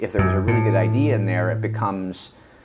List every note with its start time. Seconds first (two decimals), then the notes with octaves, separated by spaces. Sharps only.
0.18 F#2
0.47 A2